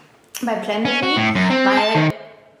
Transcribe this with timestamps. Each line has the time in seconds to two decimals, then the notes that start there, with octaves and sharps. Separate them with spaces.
0.85 C#4
1.03 F#4
1.16 A2
1.35 F#2
1.50 C4
1.77 A5
1.95 D#3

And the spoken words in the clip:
bei Planetly, weil